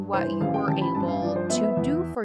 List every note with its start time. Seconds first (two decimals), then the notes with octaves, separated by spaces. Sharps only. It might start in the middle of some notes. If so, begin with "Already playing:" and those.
Already playing: G2
0.13 E3 C5
0.41 A1 F5
0.54 G5
0.68 A1 A5
0.81 B5
0.95 G2 A5
1.08 F5
1.22 F3 D5
1.36 C5
1.49 B3 E5
1.63 E5
1.77 E2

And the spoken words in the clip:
what you were able to do for